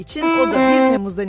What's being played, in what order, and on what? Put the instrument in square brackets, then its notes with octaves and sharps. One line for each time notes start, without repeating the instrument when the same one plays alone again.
[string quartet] E4
C4